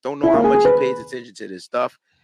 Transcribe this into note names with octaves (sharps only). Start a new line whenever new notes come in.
E4
A#3
G#4
G#4
B4